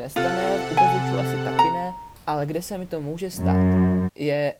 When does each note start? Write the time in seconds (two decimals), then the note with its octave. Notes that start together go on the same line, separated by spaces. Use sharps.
0.16 C3 F4 A4 F#5
0.77 G#5
1.59 A#5
3.38 F#2